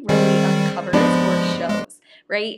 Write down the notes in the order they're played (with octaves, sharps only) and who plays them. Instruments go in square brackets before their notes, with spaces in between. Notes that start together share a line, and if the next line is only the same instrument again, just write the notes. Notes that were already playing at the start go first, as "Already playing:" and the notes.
[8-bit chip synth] D#3 G3 [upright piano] G#3 C4
[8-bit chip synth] F3 G#3 [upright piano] B3 D4
[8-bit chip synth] G#3